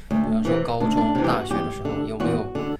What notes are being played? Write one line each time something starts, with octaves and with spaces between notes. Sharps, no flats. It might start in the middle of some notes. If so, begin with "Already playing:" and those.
D2
C3 E3
D2 D4
D4
C3 E3
G4
F#4
E2 G4
D3
E2 F#4
D3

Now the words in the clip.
比方说高中、大学的时候，有没有